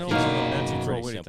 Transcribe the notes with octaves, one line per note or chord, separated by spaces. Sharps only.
F#2 B2 F#3 A#3 D#4 F5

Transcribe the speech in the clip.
No, no, no, That's a you throw pretty anything.